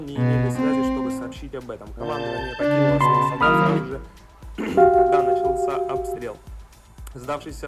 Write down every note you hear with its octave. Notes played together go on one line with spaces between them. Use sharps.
B2
C4
A#2 A5 G6
C#3 D4 A5
B2 B5 C6
D#3 F#3 A#3 E4 B5 D#6 F6
F#4 G4 F5